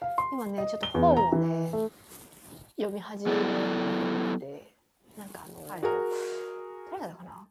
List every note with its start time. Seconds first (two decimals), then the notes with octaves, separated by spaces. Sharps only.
0.02 F5
0.18 C6
0.58 D#5
0.83 G7
0.94 E2
1.17 A#5
1.32 E3
1.73 A3
3.26 F#3 B3 E4 A4 D5
5.83 F#4 G#4 A#4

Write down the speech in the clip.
今ね、ちょっと本をね、読み始めようかなと思ってて、なんかあの、はいはい誰だかな？